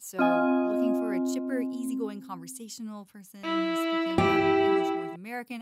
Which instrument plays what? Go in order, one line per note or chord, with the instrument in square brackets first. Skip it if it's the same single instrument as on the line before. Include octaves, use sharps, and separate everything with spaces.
[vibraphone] C4 [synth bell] F4 D#5 G#5
[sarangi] E4
[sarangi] E4 [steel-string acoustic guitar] G4